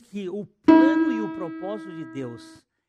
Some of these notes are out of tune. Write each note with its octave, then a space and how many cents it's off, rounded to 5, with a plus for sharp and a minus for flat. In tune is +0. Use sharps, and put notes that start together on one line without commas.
E4 -40